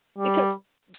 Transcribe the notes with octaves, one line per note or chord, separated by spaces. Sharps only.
G3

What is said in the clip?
because